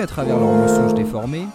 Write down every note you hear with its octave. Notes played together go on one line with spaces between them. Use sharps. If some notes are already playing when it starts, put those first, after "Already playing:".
D#3 F3 A3 A#3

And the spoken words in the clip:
à travers leurs mensonges déformés,